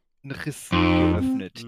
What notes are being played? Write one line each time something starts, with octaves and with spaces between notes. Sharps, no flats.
F2 D#4
C4